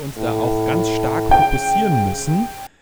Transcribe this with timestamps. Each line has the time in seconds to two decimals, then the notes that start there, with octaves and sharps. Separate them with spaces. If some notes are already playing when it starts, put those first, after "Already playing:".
0.18 A2
1.31 C#3 G5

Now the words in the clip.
uns da auch ganz stark fokussieren müssen,